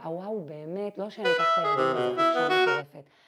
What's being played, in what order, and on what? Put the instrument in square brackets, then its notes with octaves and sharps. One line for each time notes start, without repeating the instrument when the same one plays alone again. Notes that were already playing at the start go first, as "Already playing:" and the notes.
[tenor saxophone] B4
E5
G#4
C3
B2
E4
B3
F#4
A#4